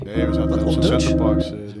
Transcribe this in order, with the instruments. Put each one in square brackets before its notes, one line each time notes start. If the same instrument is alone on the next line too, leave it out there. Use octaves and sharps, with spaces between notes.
[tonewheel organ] D2 E3 C4 D#4